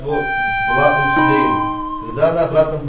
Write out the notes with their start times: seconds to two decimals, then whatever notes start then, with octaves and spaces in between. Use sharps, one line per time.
0.12 G5
0.69 C6
1.16 D#4 B5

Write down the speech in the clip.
его была Умсулейм. Когда на обратном